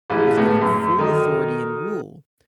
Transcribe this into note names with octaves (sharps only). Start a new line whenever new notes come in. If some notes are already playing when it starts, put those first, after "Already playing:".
A1 E4 G#4
A2 B3
F#2
D#3 D#4 F#4 A4